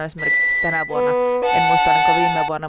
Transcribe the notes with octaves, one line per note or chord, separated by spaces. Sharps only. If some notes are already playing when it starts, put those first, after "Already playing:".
B6
B3
F#5 A5